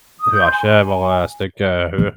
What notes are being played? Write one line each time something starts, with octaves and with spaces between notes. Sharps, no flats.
D#6
G6
C6
G#5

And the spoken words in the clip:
Hun har ikke vært stygg, eh, hun.